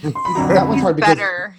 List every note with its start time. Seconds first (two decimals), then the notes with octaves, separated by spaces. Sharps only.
0.15 C6
0.25 B5
0.35 F2 D3 F#3 A#5
0.57 B5